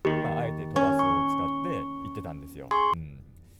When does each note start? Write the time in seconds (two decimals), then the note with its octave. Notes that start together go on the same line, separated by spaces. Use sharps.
0.05 D#2 D#3 G4
0.76 C#4
0.99 C#6
2.71 G#4 C6 C#6